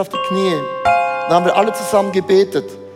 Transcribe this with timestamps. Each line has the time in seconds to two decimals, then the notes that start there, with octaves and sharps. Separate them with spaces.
0.13 C5 C#6 F7
0.85 F5 G#5 D#7